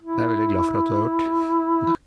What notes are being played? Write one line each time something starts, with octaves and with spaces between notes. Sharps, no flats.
E4